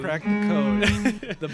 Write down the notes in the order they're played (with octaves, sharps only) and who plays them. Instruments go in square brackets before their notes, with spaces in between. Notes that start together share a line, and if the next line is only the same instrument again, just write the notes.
[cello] G#3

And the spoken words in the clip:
cracked the code. the